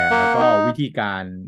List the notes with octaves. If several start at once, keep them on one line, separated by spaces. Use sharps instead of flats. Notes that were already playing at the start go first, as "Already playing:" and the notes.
Already playing: F#5
A#3
D#4